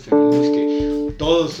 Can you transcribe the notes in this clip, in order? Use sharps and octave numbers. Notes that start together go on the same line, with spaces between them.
D4 A4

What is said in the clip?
femeninos que todos